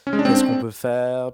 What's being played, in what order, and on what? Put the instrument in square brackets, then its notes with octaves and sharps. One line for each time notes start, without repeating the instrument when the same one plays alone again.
[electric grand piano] C#4
G#3
D4
C4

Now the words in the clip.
qu'est-ce qu'on peut faire.